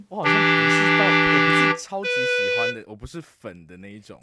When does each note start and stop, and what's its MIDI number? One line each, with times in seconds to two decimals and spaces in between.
0.24 1.71 52
0.24 1.71 62
0.24 1.71 67
2.04 2.70 71